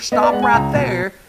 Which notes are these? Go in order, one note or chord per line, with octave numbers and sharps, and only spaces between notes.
B3 D#5
D5
G#3 F#5
G#5
C#2 A#5
B2